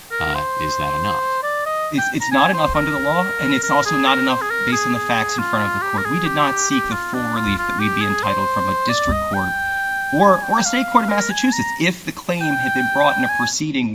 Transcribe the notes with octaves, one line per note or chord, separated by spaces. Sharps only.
A#4
C5
D5
D#5
G5
A#5
G#5
C5
A#4
A#4
G#4
A#4
C5
G#4
A#4
G#4
G#4
F4
G4
A#4
G#4
G4
G4
F4
D4
F4
F4
G4
G#4
C5
D5
D#5
G5
G#5
G5
F5
A#4
G#5
A#5
G5
G#5